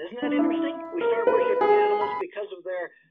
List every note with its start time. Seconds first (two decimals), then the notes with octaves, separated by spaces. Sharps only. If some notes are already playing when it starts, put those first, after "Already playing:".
0.22 D4
0.39 E4
1.01 A#4
1.27 B4
1.61 G#4
2.01 B5